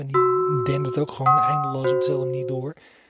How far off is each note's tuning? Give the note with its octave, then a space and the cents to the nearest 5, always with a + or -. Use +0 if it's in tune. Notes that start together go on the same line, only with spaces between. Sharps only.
F#4 +0 C6 +0 E6 +0
F#5 +15 C6 +40 D#6 +30
F#4 +0 C5 +5